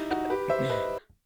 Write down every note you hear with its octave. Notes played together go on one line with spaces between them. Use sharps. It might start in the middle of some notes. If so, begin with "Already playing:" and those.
Already playing: D#4 E4 G4
D#4 F#4
G4 B4
C5 E5
B4 D#5